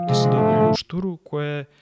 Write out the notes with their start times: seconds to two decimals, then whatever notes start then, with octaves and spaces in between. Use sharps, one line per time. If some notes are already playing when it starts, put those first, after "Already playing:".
Already playing: F3
0.08 C3 G#3 C4
0.23 D3 D4
0.37 G#2 G#3 A3